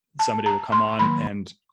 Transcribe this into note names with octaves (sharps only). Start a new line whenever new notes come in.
A5
A#5
C6
D#3 F#3 A#3 B5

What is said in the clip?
somebody will come on and